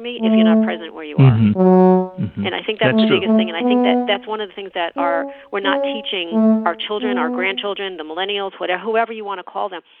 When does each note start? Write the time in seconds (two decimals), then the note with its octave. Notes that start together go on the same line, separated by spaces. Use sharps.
0.20 A3
1.56 F#3
2.92 A3
3.26 A3
3.61 B3
4.97 C#4
5.65 C#4
6.32 A3
7.01 B3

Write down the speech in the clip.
me if you're not present where you are. Mm-hmm. Mm-hmm. And I think that's, that's the true. biggest thing. And I think that that's one of the things that are we're not teaching our children, our grandchildren, the millennials, whatever, whoever you want to call them,